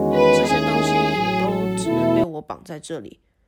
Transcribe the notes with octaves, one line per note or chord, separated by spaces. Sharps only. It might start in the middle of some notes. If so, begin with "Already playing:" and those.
Already playing: E2 D#3 G#3 C#4 F#4
B4
D#2 D#3 G#3 C#4 E4 G#4
A1 A2 F#3
A4
E2 B2 A3 E4